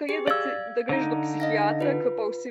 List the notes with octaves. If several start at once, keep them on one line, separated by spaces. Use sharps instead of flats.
G4 G#4
D5 F5 E6 G#6
D3 D#4
D#5 F5 A#6
F4 B4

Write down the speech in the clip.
je, da, ti, da greš do psihiatra, ki pa vsi